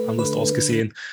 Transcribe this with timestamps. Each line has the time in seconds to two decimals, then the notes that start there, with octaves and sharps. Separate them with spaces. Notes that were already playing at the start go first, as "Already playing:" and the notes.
Already playing: A3 B4
0.19 D3 B4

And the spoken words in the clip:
anders ausgesehen.